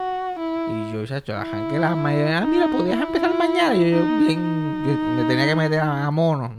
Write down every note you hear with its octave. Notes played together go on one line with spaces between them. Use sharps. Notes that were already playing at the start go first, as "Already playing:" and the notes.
Already playing: F#4
E4
E4
D#4
E4
D#4
D#4